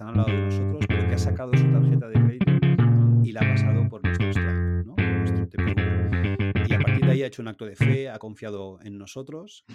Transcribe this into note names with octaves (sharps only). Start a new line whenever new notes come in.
G#2
G2
G2
F2 G#2
C3 D#3
A#2 C#3
G3
C#3 F3
C#3 F3
A#2 C#3
G#2 C3
F2
G2
F2
F2 G#2
F2
G2
F2 G#2
F2
G2
G2
F2 G#2
G2 A#2
C#3
G#2 C3
C#3 F3
A#2 C#3